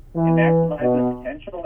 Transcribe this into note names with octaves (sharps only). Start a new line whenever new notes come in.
E3
B2